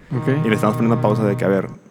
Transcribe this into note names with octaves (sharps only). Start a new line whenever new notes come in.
B2 D#3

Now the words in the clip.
Ok. Y le estamos poniendo pausa de que, a ver,